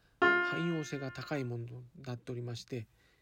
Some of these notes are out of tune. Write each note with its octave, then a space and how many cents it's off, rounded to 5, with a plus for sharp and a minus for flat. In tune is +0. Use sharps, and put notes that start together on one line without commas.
F4 +15